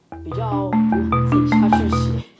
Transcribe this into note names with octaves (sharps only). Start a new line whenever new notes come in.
E2
B2
D4
A3
E2
B2
D4
A3
E2
B2